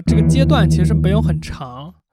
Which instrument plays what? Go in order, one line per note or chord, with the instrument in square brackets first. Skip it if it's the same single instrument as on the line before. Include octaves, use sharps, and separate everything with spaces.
[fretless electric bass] D#2 E3